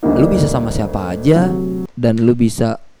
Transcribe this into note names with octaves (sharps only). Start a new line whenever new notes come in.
D2 D3 G3 A#3 D#4
D2 C3 F#3